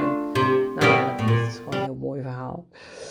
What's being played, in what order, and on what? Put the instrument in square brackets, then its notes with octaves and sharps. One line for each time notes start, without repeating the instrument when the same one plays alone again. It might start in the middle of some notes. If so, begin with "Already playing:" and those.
Already playing: [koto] A3 D4 F4 A4
[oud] C3
[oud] B2 [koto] G3 B3 E4 G4 A#4
[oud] A2
A#2
[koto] G3